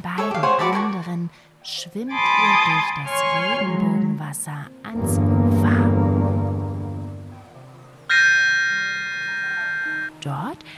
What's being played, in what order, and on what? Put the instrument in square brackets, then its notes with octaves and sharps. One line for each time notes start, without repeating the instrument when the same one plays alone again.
[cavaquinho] A4 C#5 E5
G4 F5
C5 C#5 F#5 G#5
F#4 D5 A5 B5
A#4 F#5 G#5 C#6
[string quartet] G#5 A5 B5 C6 D6 D#6
C#5 G#5 C6 C#6 F6
F#3 G#3
[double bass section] G1 E2 G2 A#3
[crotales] F6 G6 A6 A#6 C7 D#7